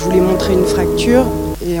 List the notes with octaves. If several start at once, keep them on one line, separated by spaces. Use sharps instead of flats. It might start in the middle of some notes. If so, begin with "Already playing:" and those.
Already playing: D#3 A4 C#5
E2 E5
G#3 D#5
C#5
E2 G#4 B4
D#3
A4
E2
G#3
E2
A4
D#3